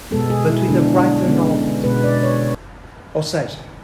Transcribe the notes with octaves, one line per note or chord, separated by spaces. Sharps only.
B2 G#3 B3 A4
G#4
E4
D3 G#3 B3 D4
D4
D3 G#3 B3 C#4
B2 G#3 B3 B4
D5
C#5